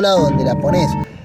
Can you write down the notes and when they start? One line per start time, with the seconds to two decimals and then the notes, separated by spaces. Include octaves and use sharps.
0.16 F1 D#2 D3 G3 A#5
0.68 F1 D#2 D3 G3 A5
0.78 A#5